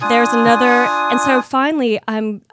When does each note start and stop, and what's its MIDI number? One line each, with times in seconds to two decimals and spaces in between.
0.01 1.40 62
0.01 1.40 65
0.01 1.40 80
0.01 1.40 87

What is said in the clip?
there's another, and so finally, I'm,